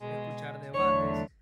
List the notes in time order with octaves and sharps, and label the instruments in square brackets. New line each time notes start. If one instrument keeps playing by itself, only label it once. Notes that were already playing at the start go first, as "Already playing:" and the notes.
Already playing: [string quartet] B2 G#3
E2 D3 F#3 A3 C#5